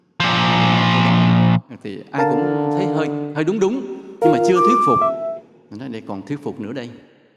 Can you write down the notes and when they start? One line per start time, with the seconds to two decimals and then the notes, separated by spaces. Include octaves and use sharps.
0.20 A#2 F3
2.18 D3 A#4 F5 A5
4.22 F4 A#4 F5
4.56 D6
5.02 E5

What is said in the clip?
Thầy nói câu đó thì ai cũng thấy hơi hơi đúng đúng, nhưng mà chưa thuyết phục. Mình nói đây còn thuyết phục nữa đây.